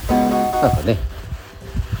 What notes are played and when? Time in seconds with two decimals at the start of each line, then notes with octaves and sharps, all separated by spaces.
0.09 C#2 B2 B3 D#4
0.31 D#4 F#4
0.53 D#4 F#4